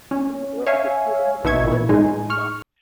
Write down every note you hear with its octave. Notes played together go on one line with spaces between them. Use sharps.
C#4
C#5 E5 F5 G#5
A1 B2 D#4 E5 C#6 G#6
A#2 E3
A2 G#3 D#4 G#5
C#6 F6